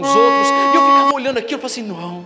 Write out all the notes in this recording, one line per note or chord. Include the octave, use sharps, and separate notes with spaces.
C#4